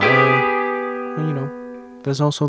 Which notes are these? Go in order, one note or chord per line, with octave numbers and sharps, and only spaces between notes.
B3 G4 G#4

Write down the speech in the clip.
uh, you know, there's also